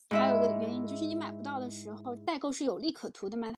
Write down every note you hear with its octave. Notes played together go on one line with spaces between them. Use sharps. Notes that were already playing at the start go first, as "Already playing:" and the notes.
G#2 E4 E5